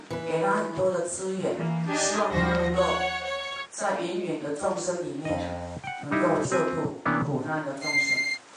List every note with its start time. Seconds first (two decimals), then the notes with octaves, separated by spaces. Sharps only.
0.10 E3 B4
1.57 E3 A#3
1.88 D4 D#4 G4 D#5 G#5
2.30 D#2 F3 F#4 C5 A#6
2.75 C#5 F#5
3.25 C#5
5.25 F2 D#5
5.84 F#5 G5
6.11 G3 D#4 E4
6.52 C4 B4 G#5
7.06 C3 E3 A#3 B3 C#4 D4
7.84 C7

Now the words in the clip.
给他很多的资源，希望他能够在芸芸的众生里面，能够救度苦难的众生，